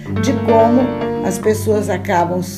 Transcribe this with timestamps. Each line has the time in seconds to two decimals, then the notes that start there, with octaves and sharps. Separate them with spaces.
0.16 A3
0.27 A#3
0.38 A#3
0.48 A#3 D4
0.59 A#3
0.80 A#3
1.01 A#3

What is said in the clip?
de como as pessoas acabam